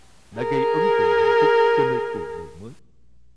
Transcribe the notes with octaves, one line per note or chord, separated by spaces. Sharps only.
G#4 A#4